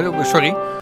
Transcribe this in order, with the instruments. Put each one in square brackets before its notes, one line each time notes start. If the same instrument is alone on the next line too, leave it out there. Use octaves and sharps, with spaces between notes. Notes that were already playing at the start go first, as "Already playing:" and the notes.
Already playing: [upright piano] C3 G3 C5
G4 G5
D5 D6